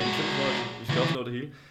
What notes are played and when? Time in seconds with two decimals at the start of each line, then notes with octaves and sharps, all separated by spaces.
0.01 G#3 F#4
0.89 D2 E3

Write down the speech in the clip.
en kæmpe fornøjelse. Vi skal også nå det hele.